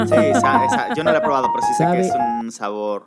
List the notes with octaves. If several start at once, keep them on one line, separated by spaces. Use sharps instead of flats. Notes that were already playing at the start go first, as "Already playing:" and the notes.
Already playing: G#2 F3
D#5
F5
C6
A#5
G#5
D#5
A#5
A#5
G#5
F5
F5
G#5